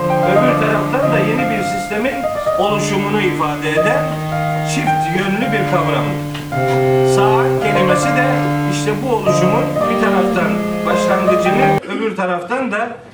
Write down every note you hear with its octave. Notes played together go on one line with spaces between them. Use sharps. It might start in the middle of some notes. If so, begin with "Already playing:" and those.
Already playing: D3 F3 C5
G5
F5
D#5
D5
D3 F3 D#5
F5
F5
F5
D#5
D5
D#5
D3
D#3 D#5
F5
G5
D3 F5
C3 F5
D3 F5
C5
D5
F5
F5
D3 F3 D#5
D#5
G3 A#3 D5
F3 G#3
C5
D5
D#5
D#3 G3 G5
G5